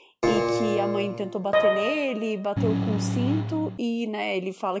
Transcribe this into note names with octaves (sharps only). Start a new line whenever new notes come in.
A#2
D#5
A2 F#3 C#4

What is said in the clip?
e que a mãe tentou bater nele, bateu com o cinto e, né, ele fala